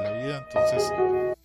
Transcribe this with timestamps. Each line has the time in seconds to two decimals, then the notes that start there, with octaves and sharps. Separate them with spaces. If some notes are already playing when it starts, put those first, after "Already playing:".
Already playing: D#5
0.56 D#5
0.77 G#4
0.98 F#4